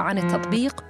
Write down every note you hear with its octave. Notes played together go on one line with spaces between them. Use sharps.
F3